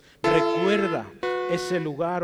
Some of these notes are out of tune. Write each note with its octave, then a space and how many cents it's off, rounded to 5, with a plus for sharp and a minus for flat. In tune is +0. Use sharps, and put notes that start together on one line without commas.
F4 -45 A4 -5 E5 +15
F#4 -30 B4 +5